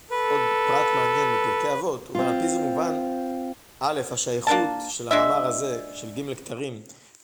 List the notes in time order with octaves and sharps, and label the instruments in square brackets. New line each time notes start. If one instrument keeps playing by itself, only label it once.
[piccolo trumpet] A4 [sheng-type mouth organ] B4
[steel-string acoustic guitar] C4 F4
[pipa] A#3 D4 A#4 A5
G#3 D4 E5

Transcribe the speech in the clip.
עוד פרט מעניין בפרקי אבות, הוא אומר על פי זה מובן, א', השייכות של המאמר הזה, של ג' כתרים,